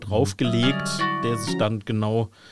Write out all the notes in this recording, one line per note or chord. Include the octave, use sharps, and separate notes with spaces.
F#3 E5 D#6
D3 G3 C#4 D5 D#5
E4 F#4 D5
F3 C#4 F#4 A#5